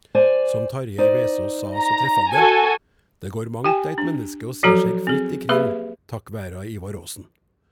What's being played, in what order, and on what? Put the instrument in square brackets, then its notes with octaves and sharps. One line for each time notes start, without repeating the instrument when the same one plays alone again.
[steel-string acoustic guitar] C5 D5 G#5
D#4 C5 D5
[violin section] A#5
F#4 A4 G#5
[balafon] G4 G5 G#5
D4
F3 F#3 F#4 A4 A#5
C4 G#4
A#3 G4 G#4 B4 E5 B5